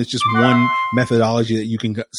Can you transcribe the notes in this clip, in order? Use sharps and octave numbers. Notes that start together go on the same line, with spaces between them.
D6
C6
F#5
E5
C6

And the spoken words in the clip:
It's just one methodology that you can